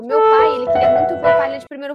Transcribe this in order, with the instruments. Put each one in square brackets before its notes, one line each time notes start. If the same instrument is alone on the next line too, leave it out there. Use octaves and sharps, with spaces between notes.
[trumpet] A4
[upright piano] B4
E5
F#5
E5
F#5
[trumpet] B4 [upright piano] E5